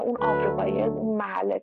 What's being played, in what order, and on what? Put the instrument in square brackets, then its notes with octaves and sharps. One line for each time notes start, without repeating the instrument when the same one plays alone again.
[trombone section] D2 D3 F#3 A3 B4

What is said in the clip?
اون آفریقایی اون محل